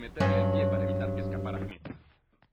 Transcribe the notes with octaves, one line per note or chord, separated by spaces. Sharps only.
G2 F#3 C#4